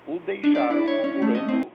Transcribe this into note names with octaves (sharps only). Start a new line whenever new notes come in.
D4
D5
E4
C#5
C#4
A3
D#5
C4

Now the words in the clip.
o deixaram procurando